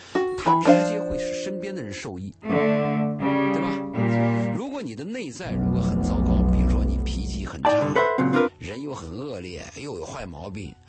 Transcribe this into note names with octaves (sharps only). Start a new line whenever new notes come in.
F#4
E3 B5
F3 D4 C5 F5
D3 A3
C#3 G3
A#2 G3
F1 B1
D#4 D5 G5 A5
C2 D3
A4 B4 C5 E5 F#5
A#2 C#3 F#3 C4
C4 D4 F4 F#4 A#4 B4